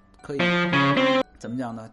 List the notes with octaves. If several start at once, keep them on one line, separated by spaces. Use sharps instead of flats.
F3
C#3
C4